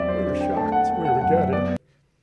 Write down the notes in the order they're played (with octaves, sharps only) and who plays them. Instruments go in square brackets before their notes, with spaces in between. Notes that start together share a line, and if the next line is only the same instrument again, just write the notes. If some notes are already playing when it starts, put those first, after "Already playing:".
Already playing: [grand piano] E2 F#3 C4 D5 E5
C5
D3
G5
A3 A5
F#5
A3
F#5
F#2 F#5
E5
B3 D5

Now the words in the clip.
We were shocked. We were gutted.